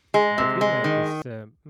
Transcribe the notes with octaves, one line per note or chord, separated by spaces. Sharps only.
G#3
C3
G#3
D#3